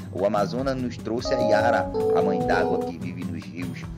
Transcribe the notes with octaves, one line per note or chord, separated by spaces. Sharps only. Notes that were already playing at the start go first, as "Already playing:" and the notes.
C#4 D#5
B3 A4
C4 G#4 A#4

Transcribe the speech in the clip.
O Amazonas nos trouxe a Yara, a mãe d'água que vive nos rios.